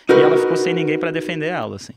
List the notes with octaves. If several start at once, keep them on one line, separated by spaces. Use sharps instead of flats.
D#4 F#4 A#4 B4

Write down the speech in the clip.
e ela ficou sem ninguém para defender ela, assim.